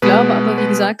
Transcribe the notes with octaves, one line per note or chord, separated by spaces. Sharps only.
B2 G#3 B3 B4
B4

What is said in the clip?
glaube aber, wie gesagt,